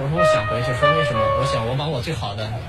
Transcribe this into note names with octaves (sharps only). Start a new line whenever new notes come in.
D#5
D5
C#5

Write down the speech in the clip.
我说我想回去。说为什么？我想我把我最好的，